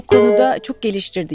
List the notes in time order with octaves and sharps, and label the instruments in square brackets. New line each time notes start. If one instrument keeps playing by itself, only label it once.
[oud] G#3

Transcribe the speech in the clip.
konuda çok geliştirdi.